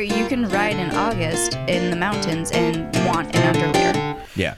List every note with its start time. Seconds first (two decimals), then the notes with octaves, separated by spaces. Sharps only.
0.09 G3 A#3 F4
0.30 G2
0.50 F3 D4 F4
0.71 D3
0.91 G3 A#3 D4 G4
1.11 A#2
1.31 A#3 F4
1.51 C3
1.72 A#3 D4 F4
1.92 D2
2.12 D3 G3
2.32 G2
2.53 F3 A#3
2.73 D2
2.93 C3 F3 A#3 G4
3.13 D2
3.33 C3 F3 C4
3.54 D3
3.74 F3 D4 G4
3.94 D3